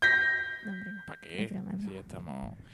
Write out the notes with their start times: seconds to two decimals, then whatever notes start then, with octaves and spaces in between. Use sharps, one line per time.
0.02 G6 A#6 B6